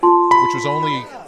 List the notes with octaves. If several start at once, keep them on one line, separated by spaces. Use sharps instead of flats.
F4 A5 C6
B5